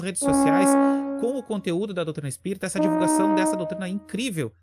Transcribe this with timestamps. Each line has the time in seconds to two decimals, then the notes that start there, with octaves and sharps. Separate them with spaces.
0.23 C#4
2.78 D#4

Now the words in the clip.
redes sociais, com o conteúdo da doutrina espírita, essa divulgação dessa doutrina incrível,